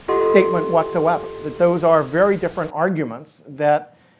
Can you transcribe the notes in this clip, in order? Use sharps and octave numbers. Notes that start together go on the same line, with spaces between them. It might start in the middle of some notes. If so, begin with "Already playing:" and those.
F4 G4 A4 D#5 F#5 C6